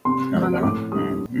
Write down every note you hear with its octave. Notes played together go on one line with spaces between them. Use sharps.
C3 C6
F3 A#3
A2 D6
G3 A#3 D4 D#6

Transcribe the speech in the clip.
なのかな？かうん。